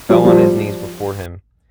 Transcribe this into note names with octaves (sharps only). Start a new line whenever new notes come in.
F3 G3
F3 G3